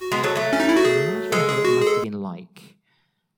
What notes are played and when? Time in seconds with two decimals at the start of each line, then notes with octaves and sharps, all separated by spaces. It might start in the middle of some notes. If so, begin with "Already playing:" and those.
Already playing: F#4
0.12 G#3 B3
0.23 F#3 A3
0.36 F#3 A3
0.53 C#4
0.60 D#4
0.69 E4
0.77 F#4
0.85 G#4
1.32 G#3 A4
1.49 G#4
1.65 F#4
1.81 G#4
1.87 A4